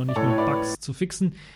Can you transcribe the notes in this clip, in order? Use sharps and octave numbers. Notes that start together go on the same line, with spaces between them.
D5
A2 A4 C#5
C#5
B4 D5